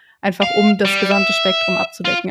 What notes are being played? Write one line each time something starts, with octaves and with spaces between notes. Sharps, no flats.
F5
G3
E5
F4